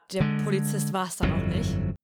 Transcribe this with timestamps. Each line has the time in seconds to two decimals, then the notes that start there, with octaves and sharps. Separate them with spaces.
0.20 D3 G#3
1.22 G1 F2 A2 F#3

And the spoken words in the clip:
Der Polizist war es dann auch nicht.